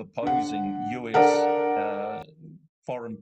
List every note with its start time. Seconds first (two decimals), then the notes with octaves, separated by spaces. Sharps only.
0.23 D3 F#5
1.14 D4 A4 A#4 F#5